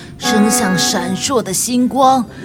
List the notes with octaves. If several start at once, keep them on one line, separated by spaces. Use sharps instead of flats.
B3 C#4 G#4 C#5 G#5
B3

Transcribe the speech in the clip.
升向闪烁的星光，